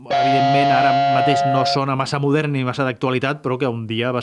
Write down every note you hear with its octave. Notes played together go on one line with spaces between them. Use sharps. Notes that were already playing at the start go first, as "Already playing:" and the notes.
C#5 F5